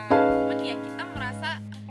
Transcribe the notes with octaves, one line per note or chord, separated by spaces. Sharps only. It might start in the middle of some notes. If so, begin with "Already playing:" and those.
C#4 D#4 G#4 B4 F5 A5